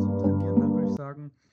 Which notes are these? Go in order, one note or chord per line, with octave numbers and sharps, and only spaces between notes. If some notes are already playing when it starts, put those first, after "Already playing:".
Already playing: G2 A#3
G2
A#3